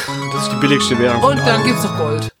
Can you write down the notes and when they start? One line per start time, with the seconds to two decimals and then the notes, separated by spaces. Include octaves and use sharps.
0.08 C#3 B5
0.22 C#3 C#6
0.36 G#3 D#6
0.51 G#3 E6
0.65 G#3 D#6
0.79 F#2 C#6
0.93 G#3 A5
1.08 F#2 G#5
1.22 C#3
1.36 C#3 G#5
1.48 G#3 A5
1.58 C#6
1.65 E3 D#6
1.79 A2
1.94 A2
2.08 A2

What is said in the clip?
Das ist die billigste Währung von Und dann allen. gibt's noch Gold.